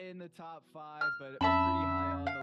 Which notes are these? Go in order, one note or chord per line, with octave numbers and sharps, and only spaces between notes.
F6
F2 C#4 E5 A5 B5
F5